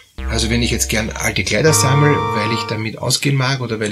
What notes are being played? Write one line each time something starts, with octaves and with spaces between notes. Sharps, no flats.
C2
G#2 A3 A#4 D6